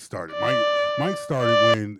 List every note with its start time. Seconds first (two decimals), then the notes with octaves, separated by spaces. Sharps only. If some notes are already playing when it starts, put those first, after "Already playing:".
0.33 D5
1.43 D5